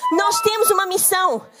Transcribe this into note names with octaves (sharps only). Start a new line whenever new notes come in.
B5
E5
A#5
E6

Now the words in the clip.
Nós temos uma missão: